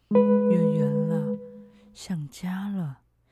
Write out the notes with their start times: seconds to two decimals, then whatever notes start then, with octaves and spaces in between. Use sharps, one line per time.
0.11 G#3 B4